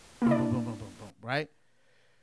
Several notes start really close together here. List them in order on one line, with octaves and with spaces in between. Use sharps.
A#3 E4 D5 D4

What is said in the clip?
Boom, boom, boom, boom, boom, boom, right?